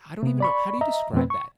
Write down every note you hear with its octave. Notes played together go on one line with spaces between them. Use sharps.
C3 B3
D5 B5 C#6
D#5 E5 A#5
F2 B2 A3 C4 B4
C#6